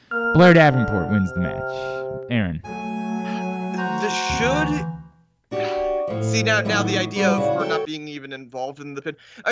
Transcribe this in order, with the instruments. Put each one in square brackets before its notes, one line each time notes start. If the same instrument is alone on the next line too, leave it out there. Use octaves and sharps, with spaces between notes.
[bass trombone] A#3 [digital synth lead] F6
[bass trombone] D3
C3
[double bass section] F#3 A3 [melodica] G#5
[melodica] F#4 C5 A#5
[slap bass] D2 C4 [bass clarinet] E3
[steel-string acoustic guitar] D4 F#4 G4
A2 F3
D#2 A2 F#3 A3 B3 E4
G3 B3 F4 F#4 G#4
C#3 D4 E4 F#4 C#5
F#4 A4 C#5 G5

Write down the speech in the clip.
Blair Davenport wins the match. Aaron, the should see now now the idea of her not being even involved in the pin i